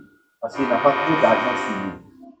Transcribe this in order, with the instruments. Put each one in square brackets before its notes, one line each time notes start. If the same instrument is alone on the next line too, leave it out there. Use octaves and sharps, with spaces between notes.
[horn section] G2 C3 D4 F4 F#4 D#5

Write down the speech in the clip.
Parce qu'il n'a pas trop d'argent sur lui.